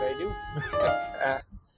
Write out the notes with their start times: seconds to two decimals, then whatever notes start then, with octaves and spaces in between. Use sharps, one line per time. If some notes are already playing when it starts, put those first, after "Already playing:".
Already playing: G#4
0.73 D5
0.80 D#5
0.87 F5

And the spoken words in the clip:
I do. uh,